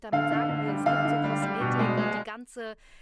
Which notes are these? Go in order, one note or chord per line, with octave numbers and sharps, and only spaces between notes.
D3 F5
D3
D3
G3
D3 F5
D3
G3
G3
B2
G#3
G#3